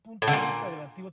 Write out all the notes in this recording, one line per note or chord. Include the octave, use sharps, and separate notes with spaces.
A2
D3
A#2